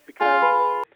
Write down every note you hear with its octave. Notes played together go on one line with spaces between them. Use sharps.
F4 G#4 G#5
B4 B5